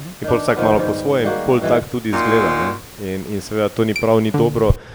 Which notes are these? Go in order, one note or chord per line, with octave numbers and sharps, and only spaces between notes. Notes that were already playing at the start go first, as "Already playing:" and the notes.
D#3 D4
D#3 F3 B3
G#2 D#3 G3
G3 G#3 A#3 F#4
B2 E3 G#3
A#2 D#4 F#4 C6
D7
D3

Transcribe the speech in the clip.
In pol vsak malo po svoje in pol tak tudi izgleda. Ne? In, in seveda to ni prav, ni dobro,